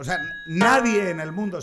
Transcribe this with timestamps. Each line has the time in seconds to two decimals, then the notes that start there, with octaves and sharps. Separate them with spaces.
0.11 G#6
0.61 A#3